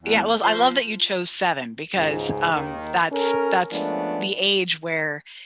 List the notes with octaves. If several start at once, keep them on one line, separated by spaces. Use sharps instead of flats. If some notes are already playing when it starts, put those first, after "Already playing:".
E2
F3 C5
C#2 G#2
D#2 D#3
C#4 A4 A#4
F3 G#3 A3 B3 C#4 D4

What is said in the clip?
Yeah. Well, I love that you chose seven because um, that's that's the age where